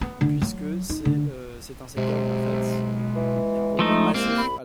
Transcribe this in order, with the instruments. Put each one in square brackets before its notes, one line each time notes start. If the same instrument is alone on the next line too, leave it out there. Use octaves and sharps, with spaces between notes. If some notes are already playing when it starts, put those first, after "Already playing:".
[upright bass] B3
D3
F#3
D#4
D3
[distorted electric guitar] B1 [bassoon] C3 [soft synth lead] G#3
[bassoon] E3
[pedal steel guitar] F3 A3 D#4
[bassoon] C2 [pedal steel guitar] A#3 [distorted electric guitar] C4
[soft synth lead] B5